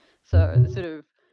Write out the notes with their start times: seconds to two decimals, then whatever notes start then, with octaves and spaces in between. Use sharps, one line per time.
0.33 F2
0.55 B2